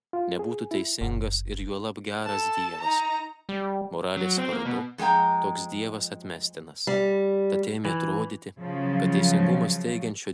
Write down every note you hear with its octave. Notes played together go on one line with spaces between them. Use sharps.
F4
G#4
E4
F#1
A4 A5
D#4 A#5
G3
F#3
C4
A#3
B2
F2 G#3 C#4 G5 A#5
G3
E3
C#3 F3 F#3